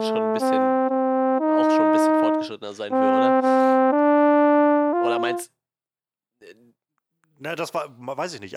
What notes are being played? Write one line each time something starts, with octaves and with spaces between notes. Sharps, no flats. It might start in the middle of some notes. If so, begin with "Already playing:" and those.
Already playing: A3
C4
C4
D#4
C4
C4
D4
F4